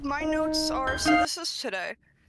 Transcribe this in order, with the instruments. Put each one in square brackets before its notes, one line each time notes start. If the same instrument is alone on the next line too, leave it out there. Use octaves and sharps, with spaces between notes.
[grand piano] D#4
G6
[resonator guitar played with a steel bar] D#4 F5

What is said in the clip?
My notes are so. This is today,